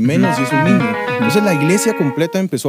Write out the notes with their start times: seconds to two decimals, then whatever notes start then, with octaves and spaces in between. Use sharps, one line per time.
0.23 A#3 D#5
0.37 B3
0.51 D#4 D#5
0.66 B3
0.80 A#3 B4
0.94 G#3
1.08 B3
1.22 C#4
1.36 A#4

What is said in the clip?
menos si es un niño. Entonces la iglesia completa empezó